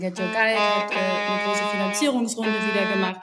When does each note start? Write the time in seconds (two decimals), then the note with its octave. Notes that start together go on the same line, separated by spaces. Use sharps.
0.16 A3
0.53 G#3
0.91 G#3
2.43 A3